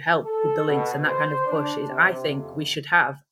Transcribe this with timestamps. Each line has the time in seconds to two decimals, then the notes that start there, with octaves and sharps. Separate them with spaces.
0.24 A4
0.66 B2
1.03 C5
1.45 D4
1.87 C3
2.25 F2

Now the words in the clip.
help with the links and that kind of push is I think we should have